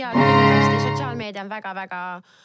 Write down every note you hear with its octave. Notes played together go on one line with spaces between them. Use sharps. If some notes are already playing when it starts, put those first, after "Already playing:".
G#2 C#3 A#5 C6